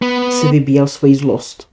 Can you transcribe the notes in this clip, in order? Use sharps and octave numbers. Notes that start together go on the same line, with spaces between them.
B3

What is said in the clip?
si vybíjel svoji zlost.